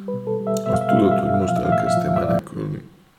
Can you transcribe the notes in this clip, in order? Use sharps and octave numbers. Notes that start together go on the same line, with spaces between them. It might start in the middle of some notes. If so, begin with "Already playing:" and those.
Already playing: G3
B4
B2
A4
G3
E5
B2 E5
F5
E5
F5
G3 E5
F5
E5
B2 F5
E5
F5
E5
F3 F5
E5
F5
A2 E5
F5
E5
F3
E5
A2 D5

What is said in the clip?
Azt tudod, hogy most elkezdtél menekülni.